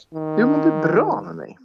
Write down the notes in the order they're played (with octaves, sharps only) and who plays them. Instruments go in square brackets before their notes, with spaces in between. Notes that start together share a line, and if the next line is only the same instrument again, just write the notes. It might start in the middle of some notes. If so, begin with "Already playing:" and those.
[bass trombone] D#3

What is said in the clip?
Jo men det är bra med mig.